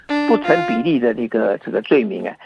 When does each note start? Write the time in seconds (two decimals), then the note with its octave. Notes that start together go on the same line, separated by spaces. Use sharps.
0.09 D4
0.45 F4